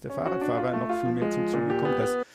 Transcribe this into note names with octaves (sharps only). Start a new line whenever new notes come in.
C#4
F#4
D4
F4
A3
F4
F3
G#3
F3
A#2
G4
B3
B3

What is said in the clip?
der Fahrradfahrer noch viel mehr zum Zuge kommt, dass